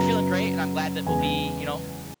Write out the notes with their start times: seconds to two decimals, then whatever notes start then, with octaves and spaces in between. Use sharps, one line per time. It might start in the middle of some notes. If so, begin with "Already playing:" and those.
Already playing: F#2 C#3 F#3 B3 A#5
1.06 E2 C#3 G#3 B3 G#5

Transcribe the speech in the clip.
feeling great, and I'm glad that we'll be you know